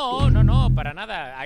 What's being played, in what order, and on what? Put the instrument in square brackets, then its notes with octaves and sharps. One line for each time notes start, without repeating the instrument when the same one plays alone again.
[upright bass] E1 C2